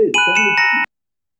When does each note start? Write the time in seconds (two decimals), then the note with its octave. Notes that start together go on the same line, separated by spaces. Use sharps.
0.14 G#5 B5 F#6 D#7 F#7
0.35 C#7 E7
0.57 A#5 E6 A#6 C#7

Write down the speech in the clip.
Só um minutinho.